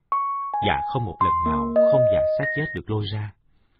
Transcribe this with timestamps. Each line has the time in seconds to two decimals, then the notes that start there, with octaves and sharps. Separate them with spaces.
0.12 C#6
0.54 G#5
1.21 C6
1.46 A#3
1.76 D#5
2.43 A#6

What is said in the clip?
Và không một lần nào không già xác chết được lôi ra.